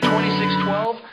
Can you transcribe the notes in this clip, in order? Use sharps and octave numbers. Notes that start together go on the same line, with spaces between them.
F#2 D3 B3 B5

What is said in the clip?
26, 12,